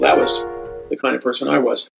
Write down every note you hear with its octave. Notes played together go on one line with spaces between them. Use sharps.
F4 G#4 A#4 C#5 F#5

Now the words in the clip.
That was the kind of person I was.